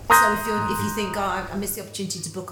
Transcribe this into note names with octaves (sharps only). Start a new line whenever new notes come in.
A#5 C6 D#6 F#6 G6 A#6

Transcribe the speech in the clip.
So So if you if you think, oh, I, I missed the opportunity to book